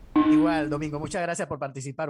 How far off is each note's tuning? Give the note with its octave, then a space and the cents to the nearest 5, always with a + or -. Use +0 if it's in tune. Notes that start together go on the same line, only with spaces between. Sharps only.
D#4 -30